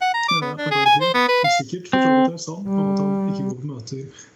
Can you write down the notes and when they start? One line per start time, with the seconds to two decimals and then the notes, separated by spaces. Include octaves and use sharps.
0.01 F#5
0.14 A#5
0.28 D6
0.42 B3
0.58 D4
0.71 G#4
0.86 G#5
1.01 C5
1.14 B3
1.29 B4
1.44 F5
1.93 C4
2.68 G3